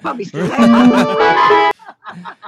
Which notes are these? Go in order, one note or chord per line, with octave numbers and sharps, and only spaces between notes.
A#3 D5
B3
A4
E4 F#4 B4 G#5
G#4 B5 C6 A6
G#4 E5 B5